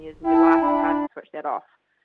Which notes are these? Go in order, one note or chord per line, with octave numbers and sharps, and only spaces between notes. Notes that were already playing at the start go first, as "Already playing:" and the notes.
E4 G5
A5
G5
D4 B5